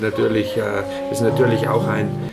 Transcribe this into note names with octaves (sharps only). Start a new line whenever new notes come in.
C5
C#4
A#2 D3
G3